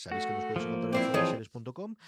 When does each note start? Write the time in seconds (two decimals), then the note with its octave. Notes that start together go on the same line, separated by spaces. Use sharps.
0.12 A3 F#4
0.56 F3 A#3
0.93 C4 E4 C5 D5
1.14 E3 F3 G#4 C#5 D#5